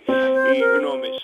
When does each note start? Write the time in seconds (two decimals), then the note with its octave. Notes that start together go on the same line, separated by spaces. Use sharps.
0.08 C4 C5
0.34 C5
0.59 A#4